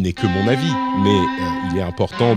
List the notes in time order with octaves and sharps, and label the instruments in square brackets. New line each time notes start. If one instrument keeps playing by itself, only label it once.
[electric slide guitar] C4 [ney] G5
[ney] B5
[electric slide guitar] F#3 G3 [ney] C6